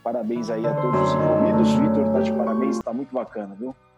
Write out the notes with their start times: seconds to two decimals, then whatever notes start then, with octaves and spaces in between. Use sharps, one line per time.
0.36 E3
0.64 D3
0.77 C5
0.93 F#2
1.19 D#3
1.39 A3
1.53 D3
1.74 C#3
2.16 G4
2.47 C#6
2.62 F4